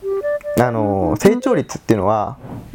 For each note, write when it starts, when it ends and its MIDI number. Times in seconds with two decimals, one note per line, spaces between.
0.03 0.20 67
0.22 0.36 74
0.44 0.74 74
0.76 0.92 62
1.00 1.15 63
1.22 1.41 59
1.42 1.56 72